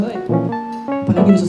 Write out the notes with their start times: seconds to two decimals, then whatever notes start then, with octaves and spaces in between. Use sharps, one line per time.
0.15 F#4
0.29 A#2 E3 F3 C#4
0.49 A#3 A5
0.88 C#4 C#5
1.17 G2 G#3 A3 B3 D5 E5
1.29 E5